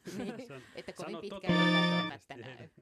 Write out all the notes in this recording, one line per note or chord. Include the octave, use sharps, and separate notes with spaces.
F3 D#4 D6 A6